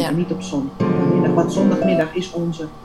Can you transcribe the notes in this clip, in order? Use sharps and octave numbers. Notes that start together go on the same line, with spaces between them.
F#2
B2 D3 F3 F#3 G#3
D#3 B3 C4
E5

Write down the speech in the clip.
Ja. En niet op zondagmiddag, want zondagmiddag is onze